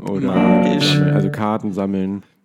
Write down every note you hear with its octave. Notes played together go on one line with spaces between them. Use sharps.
F#3 A#3 D4
D3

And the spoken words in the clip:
oder Magisch. sammeln, also Karten sammeln.